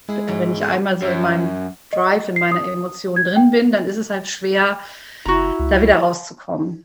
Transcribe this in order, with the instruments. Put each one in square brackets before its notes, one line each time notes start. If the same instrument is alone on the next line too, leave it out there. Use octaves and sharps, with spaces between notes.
[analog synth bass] G#3 [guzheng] E4 G#4
[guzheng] G#2 E3 F#3
C4 G#4 A4
[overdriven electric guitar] F#2
[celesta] D#5
C7
D#6
G#6
G5
[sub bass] F#1 [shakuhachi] E4 [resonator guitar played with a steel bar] F#4 A#5
[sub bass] C#2